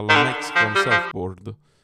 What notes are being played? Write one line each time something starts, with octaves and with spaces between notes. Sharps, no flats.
D#3
D3
F3
G3
F3